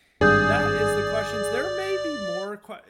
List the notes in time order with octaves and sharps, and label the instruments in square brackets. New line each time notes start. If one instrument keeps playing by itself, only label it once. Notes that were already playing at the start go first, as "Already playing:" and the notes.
[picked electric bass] G#1 G2 [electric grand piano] G#4 [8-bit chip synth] D5 [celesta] D#6 G6